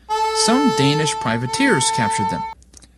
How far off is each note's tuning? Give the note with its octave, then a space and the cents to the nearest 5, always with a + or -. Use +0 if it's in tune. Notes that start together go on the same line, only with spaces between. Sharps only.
A4 +0
A4 +25